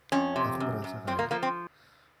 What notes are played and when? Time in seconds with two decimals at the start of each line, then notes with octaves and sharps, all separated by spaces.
0.12 F2 C#4
0.36 C3
0.60 F#2
0.84 F#2
1.07 F3 C4
1.19 A#3
1.31 F3 A#3
1.43 C4